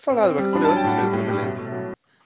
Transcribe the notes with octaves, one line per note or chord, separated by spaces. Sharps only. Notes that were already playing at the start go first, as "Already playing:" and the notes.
C4
C4
G3
D4 B5
F#3 A5
G5
A2 F#5
G3
A2
G3
B2
A3
F#3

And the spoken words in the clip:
falado, mas que eu falei outras vezes, mas beleza. É.